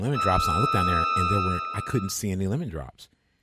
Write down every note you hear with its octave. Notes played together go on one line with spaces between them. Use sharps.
D#6 E6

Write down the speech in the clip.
lemon drops. And I looked down there and there were I couldn't see any lemon drops.